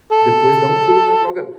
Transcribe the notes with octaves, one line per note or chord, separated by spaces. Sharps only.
A4